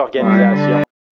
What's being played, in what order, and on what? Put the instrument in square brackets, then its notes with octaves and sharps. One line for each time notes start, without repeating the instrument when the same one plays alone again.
[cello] G3
D3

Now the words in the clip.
organisation.